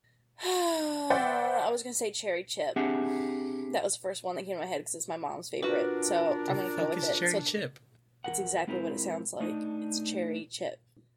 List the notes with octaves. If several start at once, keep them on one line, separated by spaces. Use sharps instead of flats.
C5 D5 E5 F#5 G5 A6
C4 D4 G4 G#4 E5 F#5
D4 F4 F#4 A#4 B4 D5
E2 D#3 A#4 F#5
G#3 C4 E4 F4 A#4 C5
A3 D4 D#4 D#5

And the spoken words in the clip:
I was gonna say cherry chip. That was the first one that came to my head because it's my mom's favorite. So I'm gonna go with it. cherry So chip. it's exactly what it sounds like. It's cherry chip.